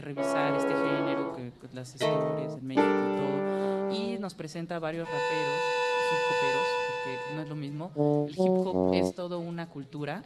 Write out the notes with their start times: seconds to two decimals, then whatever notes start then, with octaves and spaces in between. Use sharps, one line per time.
0.17 C#2 A2 E3 C#4
2.00 D#3 A3 D#5 B5
2.77 G3 D4 A4 A#4
5.06 B4 A5
7.97 D3
8.38 F#3
8.72 F#2